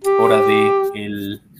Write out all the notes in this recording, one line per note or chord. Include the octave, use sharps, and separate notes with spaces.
G4